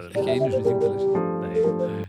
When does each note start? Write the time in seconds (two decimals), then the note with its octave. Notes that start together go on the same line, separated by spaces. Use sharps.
0.15 E2 C3 G3 D5
0.28 E5
0.40 E5
0.52 C5
0.64 E2 C3 G3 A#4
0.81 A#4
0.97 G4
1.14 G2 F3 A3
1.55 A4
1.63 G2 F3 A3 A#4
1.79 C5